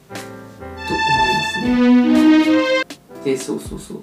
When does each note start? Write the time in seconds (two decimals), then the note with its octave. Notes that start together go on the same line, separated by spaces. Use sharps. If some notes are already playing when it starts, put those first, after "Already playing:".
0.75 A5
1.59 B3
2.01 D#4
2.44 C5